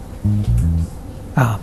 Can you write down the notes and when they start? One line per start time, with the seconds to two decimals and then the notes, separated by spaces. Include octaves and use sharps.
0.25 G#2
0.47 A#1
0.62 E2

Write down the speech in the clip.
啊！